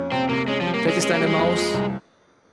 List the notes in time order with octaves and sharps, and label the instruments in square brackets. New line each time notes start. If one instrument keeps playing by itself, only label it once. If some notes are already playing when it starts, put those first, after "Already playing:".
Already playing: [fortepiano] F2 C#4
[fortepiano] C3 [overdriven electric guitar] C4
[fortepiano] C3 [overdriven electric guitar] A#3
[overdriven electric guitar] G#3 [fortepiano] C#4
[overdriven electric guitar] F3
[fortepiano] G3
[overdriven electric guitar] A#3
[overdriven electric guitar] G#3 [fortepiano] C#4
[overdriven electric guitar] G#3 [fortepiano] C#4
[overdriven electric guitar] A#3
[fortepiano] G3
[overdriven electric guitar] G#3
[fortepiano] F2
F3
C2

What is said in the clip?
Vielleicht ist deine Maus